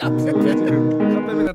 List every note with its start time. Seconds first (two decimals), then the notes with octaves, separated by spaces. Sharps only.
0.02 B2 D#3
0.35 G#3 B3
0.68 B2
1.00 G#3 B3
1.32 D#3